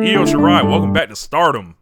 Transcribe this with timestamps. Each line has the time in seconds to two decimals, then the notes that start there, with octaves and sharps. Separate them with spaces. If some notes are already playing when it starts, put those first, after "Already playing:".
Already playing: A3
0.14 D3 G4
0.26 E4
0.38 G2 D4
0.62 G2 A4